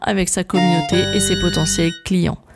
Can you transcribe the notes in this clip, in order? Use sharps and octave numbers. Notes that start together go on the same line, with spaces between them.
D3 F5 A#5
G1 G3 F#6 G#6 A#6